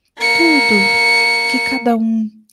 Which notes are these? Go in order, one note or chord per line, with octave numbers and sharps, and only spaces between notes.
A#3 C#7